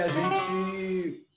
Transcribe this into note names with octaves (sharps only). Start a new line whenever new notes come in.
D3
D#4
F#4
G4
F#3